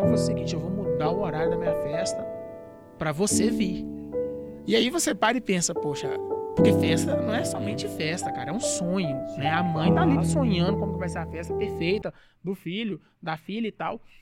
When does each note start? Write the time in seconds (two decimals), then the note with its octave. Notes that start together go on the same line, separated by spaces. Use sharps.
0.02 E2 B2 B3 D5
0.84 B4
1.04 A4
1.38 B4
1.46 A4
1.66 D5
1.93 E5
3.30 D2 D3 A3
4.12 B4
5.76 A4
6.03 G4
6.30 A4
6.57 G1 G2 E3 B3 B4
6.85 B4
7.12 D5
7.39 E5
8.22 G5
8.63 D5
9.03 E5
9.44 G5
9.85 E1 E2 E3 B4
10.67 A4
11.49 G4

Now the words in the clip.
vou fazer o seguinte: eu vou mudar o horário da minha festa para você vir. E aí você para e pensa, poxa, porque festa não é somente festa, cara, é um sonho, Sim, né? A mãe tá ali claro. sonhando como que vai ser a festa perfeita do filho, da filha e tal.